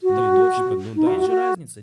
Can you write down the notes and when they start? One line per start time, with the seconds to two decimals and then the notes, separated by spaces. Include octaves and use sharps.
0.03 F#4
0.96 D#4
1.07 F#4
1.19 F#4
1.30 F#4